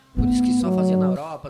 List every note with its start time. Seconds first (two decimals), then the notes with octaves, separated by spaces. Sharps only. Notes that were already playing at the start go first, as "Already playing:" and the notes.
0.17 G#2 A3 B3
0.63 F#3